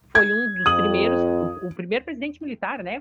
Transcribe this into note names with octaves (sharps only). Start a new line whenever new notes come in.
G#6
F2 D#6 F#7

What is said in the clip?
foi um dos primeiros, o, o, primeiro presidente militar, né?